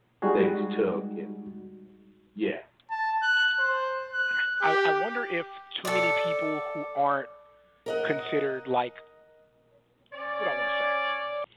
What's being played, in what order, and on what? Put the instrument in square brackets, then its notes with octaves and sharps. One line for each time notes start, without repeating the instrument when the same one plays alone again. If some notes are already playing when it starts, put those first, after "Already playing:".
[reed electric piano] G3 G#3 D#4 F#4 G#4
[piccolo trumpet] A5
F#6
C5
F#6
G4
[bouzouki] A4 D5
[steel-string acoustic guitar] A#4 D#5 F#5
[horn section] C#4 C#5 D5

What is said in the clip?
things took, and yeah. I, I wonder if too many people who aren't considered like what do I want to say.